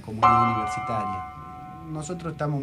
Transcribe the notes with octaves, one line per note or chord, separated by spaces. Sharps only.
F#5 C6 D6 E6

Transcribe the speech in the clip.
comunidad universitaria. Nosotros estamos